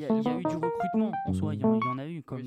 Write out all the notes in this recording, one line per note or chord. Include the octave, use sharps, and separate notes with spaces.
A3
B3
D#4
A#4
F5
A3
G5
F#2
G#2
A3
C#6